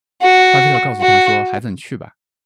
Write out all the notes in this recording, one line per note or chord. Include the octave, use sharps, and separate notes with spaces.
F#4
F#4